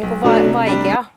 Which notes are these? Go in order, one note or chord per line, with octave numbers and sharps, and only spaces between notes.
B1
B2 F#3 A3 D4
C3
G3 D4